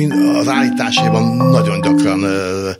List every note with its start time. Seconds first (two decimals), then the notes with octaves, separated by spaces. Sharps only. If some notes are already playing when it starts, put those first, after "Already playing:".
Already playing: F#3
0.11 D4
0.54 B3
0.97 E3 G5
1.40 E3
1.83 D4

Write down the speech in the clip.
az állításaiban nagyon gyakran